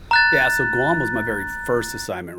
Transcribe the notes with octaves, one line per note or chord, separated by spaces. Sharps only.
A#5 F#6 A6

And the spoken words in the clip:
Yeah, so Guam was my very first assignment.